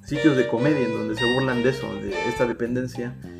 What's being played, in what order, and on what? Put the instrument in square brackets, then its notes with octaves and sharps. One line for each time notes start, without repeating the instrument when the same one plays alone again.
[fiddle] A#4 D5
B4
A#5
A#4
A4 D5